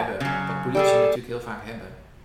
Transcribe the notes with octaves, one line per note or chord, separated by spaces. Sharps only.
C#3 F#3
G3 G#4 A4 G5